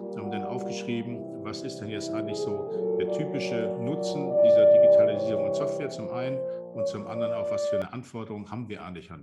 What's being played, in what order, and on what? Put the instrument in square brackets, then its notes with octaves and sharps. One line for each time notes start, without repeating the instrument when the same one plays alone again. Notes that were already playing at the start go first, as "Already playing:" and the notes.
Already playing: [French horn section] A#2 G3
F#4
F4
C3 E3 G3 E4
E4
G#4
A#2 F#3 A4
D5
D5
C3 E3 G3 D5
C#5
A#2 F3 C5
C#5
D5